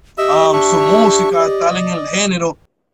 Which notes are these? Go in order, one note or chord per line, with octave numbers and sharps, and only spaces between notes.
G4 D#5 E5 E6
D4 E5 C#6
D5 D#5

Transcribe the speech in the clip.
um, su música, tal en el género?